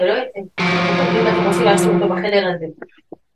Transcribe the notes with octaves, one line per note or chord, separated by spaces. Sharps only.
F3 F#3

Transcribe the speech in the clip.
ולא יצא. אם אתם רוצים להשאיר אותו בחדר הזה.